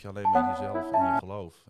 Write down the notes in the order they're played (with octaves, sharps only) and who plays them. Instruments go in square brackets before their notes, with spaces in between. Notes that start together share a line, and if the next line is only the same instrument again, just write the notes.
[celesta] A5
[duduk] B3 [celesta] C#5 F#5
[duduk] E4
[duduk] C#4 [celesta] E5 A5